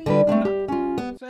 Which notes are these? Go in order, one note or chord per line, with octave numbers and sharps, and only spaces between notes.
D3 G3 B4
A3 A#3 C4 D4
G4
C#4 F4
B3